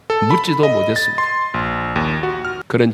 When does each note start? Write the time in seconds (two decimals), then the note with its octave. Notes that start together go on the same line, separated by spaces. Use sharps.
0.10 A4
0.31 B5
0.63 D#5
0.96 A6
1.18 C6
1.54 A#1
1.96 D#2
2.23 F#4
2.45 F6